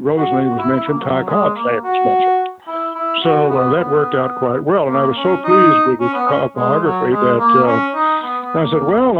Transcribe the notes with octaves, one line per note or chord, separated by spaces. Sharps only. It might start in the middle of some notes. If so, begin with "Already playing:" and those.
F#4
F#4
E4
E4
A#3
F#3
G#3
A#3
F#4
E4
E4
F#4
B3
B3
A#3
C#4
D#4
C#4
B3
C#4
G#3
F#3
G#3
A#3
C#4
D#4
B3
B3
A#3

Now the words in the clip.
Rose's name was mentioned, Ty Cobb's name was mentioned. So uh, that worked out quite well, and I was so pleased with the Cobb biography that uh, I said, "Well,